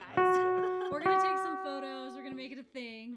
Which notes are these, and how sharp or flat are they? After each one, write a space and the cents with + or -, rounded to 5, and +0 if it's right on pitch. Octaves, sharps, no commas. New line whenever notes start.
F#4 -10
F#4 +45